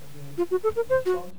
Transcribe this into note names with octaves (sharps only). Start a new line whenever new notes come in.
F4
F#4
A4
A#4
C5
F#4